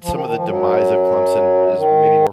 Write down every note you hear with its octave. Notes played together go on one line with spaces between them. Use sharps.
F3
D#3
D#3
F3
F#2 F#3
D#3